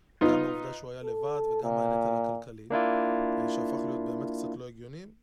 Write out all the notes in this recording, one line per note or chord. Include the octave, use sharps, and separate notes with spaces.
B3 D#4 F4
A4
A#2
A#3 D4 E4 F4